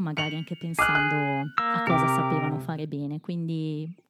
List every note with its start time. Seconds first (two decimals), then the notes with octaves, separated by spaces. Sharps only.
0.17 C#7 F7 F#7
0.79 G#4 D6 F6 F#6
0.95 F#6
1.58 A#3 E6
1.87 C3 G4 A#4 D6